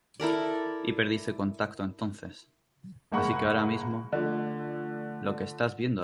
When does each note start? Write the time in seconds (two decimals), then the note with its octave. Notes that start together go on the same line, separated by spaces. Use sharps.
0.20 E4 A4 A#4 D5
3.12 F#1 G#3 A#3 F#5 B5 C#6
4.12 D3 F3 A3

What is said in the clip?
Y perdiste contacto entonces. Así que ahora mismo lo que estás viendo